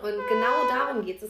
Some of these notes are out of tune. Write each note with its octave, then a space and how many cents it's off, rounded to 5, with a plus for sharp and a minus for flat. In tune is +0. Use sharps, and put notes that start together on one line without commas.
B4 +20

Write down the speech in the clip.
Und genau darum geht es.